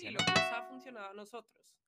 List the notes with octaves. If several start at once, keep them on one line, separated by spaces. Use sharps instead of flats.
F#5
F#4
E5